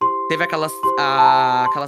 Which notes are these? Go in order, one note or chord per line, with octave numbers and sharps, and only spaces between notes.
E4 G4 C5 C6
E4 G4 C5 C6
A5
A#5
C6